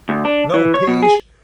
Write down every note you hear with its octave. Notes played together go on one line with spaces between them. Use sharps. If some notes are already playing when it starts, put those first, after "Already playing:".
D2
D4
E3
C#5
B2
G#4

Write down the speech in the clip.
No peace,